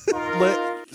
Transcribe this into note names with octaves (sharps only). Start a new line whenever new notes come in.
D#4 F4 A#4